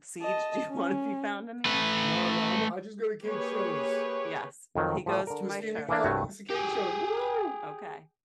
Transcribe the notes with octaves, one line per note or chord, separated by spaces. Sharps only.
D#5 A5
C#4
A3 B4
A#3 G4 G#4 B4 C#5
F2 D#3 F#3
A2 F3
D3 A#4
E3 A#3 D4
C2 G2 A3 F#4 C#5
G4 G#4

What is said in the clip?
Siege, do you want to be found anywhere? No, no, I'm, I just go to Kate shows. Yes, he goes to The my show. audience of Kate shows. Woo! Okay,